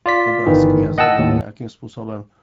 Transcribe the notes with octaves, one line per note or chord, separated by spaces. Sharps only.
F4 D5 B6
G1 D#3 E3
D#5 F#5 G5 A5 E6
D#2 A2